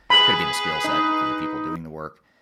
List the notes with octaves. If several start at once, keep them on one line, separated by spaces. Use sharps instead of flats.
G#4 B4 B5
D#4